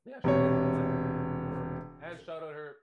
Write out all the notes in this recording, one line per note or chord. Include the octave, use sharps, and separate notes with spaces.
E1 C3 C#5